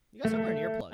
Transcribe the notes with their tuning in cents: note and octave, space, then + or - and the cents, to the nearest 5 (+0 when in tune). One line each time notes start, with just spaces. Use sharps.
A3 +10